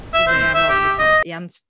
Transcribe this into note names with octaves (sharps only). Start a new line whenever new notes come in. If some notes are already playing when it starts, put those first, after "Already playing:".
E5
C5
E5
G4
D#5